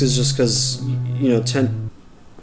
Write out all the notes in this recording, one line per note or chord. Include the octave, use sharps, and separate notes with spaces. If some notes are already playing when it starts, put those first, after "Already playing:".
Already playing: C#3
C3
B2
A2